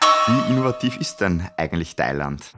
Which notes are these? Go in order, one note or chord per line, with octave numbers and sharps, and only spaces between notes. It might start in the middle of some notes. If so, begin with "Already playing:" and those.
D#5 C#6 E6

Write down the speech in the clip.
Wie innovativ ist denn eigentlich Thailand?